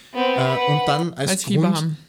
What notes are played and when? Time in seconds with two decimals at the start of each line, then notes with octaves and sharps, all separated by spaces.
0.14 B3 C4
0.47 B4 F#5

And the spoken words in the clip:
äh, und dann als, Als Grund.